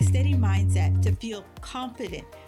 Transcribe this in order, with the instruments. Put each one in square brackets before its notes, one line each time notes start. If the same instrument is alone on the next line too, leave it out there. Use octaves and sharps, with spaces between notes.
[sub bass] F#2